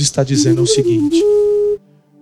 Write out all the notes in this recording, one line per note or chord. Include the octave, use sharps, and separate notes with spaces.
D4
E4
F4
A4
G#4
F4
E4
D4
E4
G#4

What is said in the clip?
está dizendo é o seguinte: